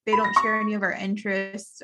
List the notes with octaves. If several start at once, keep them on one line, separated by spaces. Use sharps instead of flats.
B5
A#6
C#6